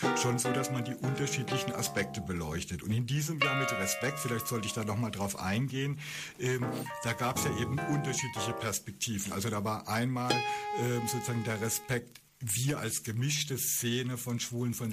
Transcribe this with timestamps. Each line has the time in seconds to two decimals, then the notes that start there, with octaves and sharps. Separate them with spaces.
0.03 E3 B3 D#4 G4 A4 A#4
0.45 B3 D4
1.04 D#3 G#3
1.48 G3 G4
1.85 C#2
3.42 C#5 D#5 F5
6.62 B2 D#3 A3 C4
6.86 D5 A#5
7.35 F2 A2 D#3 G#4 C#6
7.78 E3 G#3 F4 G5
8.18 A#5 C#7
8.36 E4 G4 A#4 C#5 D5
10.30 G#4 G#5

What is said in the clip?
schon so, dass man die unterschiedlichen Aspekte beleuchtet. Und in diesem Jahr mit Respekt, vielleicht sollte ich da nochmal drauf eingehen, ähm, da gab es ja eben unterschiedliche Perspektiven. Also da war einmal ähm, sozusagen der Respekt wir als gemischte Szene von Schwulen, von